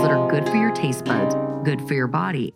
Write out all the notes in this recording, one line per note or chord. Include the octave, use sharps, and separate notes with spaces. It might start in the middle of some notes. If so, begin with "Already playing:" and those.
Already playing: C3 F3 G#3
G#4
C#3 G3 C4 D#4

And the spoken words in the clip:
that are good for your taste buds, good for your body,